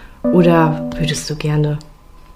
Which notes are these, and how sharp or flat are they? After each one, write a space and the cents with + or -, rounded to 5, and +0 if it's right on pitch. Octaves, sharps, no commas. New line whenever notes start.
B3 +0 D5 +0